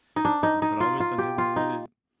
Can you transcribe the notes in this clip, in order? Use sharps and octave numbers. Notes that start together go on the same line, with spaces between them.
D#4
D4
D#4
D#4
F4
F4
G4
F4
D#4